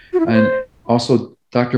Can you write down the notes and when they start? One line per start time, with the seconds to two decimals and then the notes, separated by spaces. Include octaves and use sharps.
0.13 F#4
0.19 E4
0.26 F4
0.33 C5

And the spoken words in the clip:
And also, Dr.